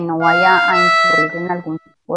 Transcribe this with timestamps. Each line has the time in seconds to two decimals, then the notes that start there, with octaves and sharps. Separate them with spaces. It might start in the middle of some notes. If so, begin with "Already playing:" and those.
0.23 F5
0.71 E5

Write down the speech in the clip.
no vaya a incurrir en algún tipo